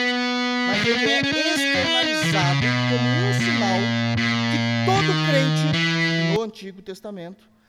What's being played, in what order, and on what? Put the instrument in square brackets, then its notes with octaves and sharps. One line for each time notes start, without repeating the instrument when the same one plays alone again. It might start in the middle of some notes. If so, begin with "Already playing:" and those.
Already playing: [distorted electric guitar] B3
G#3
A#3
B3
C#4
C#4
D#4
C#4
F#4
E4
D#4
E3
D#3
C#3
B2
A#2
A#2
D#3
E3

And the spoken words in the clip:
mas ele é externalizado como um sinal que todo crente no Antigo Testamento